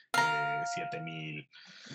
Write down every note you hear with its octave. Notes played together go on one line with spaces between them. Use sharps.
F5 A#5